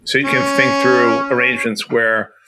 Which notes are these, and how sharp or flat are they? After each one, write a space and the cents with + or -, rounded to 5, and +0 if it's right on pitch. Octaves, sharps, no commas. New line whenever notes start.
C#4 +0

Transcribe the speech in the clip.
So you can think through arrangements where